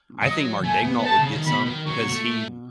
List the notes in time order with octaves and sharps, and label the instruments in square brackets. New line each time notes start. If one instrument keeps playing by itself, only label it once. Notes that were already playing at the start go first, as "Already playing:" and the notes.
[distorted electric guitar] F#3 [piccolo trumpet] D#5
[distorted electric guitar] A3 [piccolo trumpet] G#5
[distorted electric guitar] B3
B3
[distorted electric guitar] A3 [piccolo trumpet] A5
[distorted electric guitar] C#3
D#3
[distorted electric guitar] B2 [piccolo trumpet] B5
[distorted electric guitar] D#3
[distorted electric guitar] F#3 [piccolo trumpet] C#6
[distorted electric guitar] A3